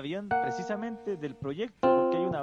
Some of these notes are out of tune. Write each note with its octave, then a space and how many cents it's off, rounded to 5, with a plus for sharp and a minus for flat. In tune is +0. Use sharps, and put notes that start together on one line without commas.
A#3 -10 F#5 +0
C4 +0 F4 +0